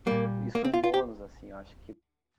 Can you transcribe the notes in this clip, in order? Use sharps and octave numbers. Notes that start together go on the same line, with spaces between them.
A#2 G3 A#3
A#3
C4
F4
F4
G4